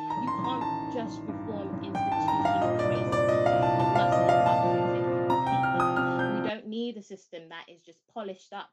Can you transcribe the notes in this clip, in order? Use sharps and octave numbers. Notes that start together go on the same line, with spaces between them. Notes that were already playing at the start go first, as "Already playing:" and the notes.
Already playing: D#3 A5
A#5
A1
C6
A1
A#5
D#3 A5
D#3
A1
G2
A1
A1
A1 G5
A5
D#3
A#5
G2
F5
A#2 D#5
D5
C2
D5
C4
D5
A#2 D#5
F5
C2
A5
C2
A5
C4 F5
D#5
F3
F5
A#2
A5
F3
F3
C4
C3 A#5
G5
C3
F6
F3
D#6
C3 F6
C3 G6